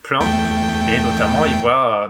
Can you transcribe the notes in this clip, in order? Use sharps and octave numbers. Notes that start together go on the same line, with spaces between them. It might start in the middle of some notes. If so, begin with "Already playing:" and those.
E2 A3 G5